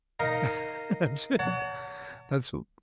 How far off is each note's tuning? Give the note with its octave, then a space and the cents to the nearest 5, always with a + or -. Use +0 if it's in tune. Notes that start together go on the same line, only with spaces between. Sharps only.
D#4 +0 A#4 -10 F5 -5
C#5 +35 F#5 +0 A5 +40